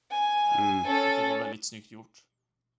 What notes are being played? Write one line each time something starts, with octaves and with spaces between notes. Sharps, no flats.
G#5
C#4 A4